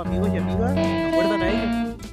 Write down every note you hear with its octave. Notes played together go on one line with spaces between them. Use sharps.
F#2
F#2
E4
E4
A#3